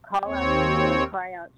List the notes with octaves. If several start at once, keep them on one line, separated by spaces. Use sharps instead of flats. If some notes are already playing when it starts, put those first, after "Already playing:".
D#2 C4 C#5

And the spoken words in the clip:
call out to you and cry out